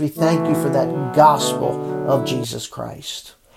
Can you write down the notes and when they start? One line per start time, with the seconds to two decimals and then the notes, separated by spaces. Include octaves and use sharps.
0.17 E3 A3
0.41 B2
0.65 B2
0.90 F#3
1.14 D3 A3
1.38 B2
1.61 B2
1.86 F#3
2.11 E4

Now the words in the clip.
We thank you for that gospel of Jesus Christ.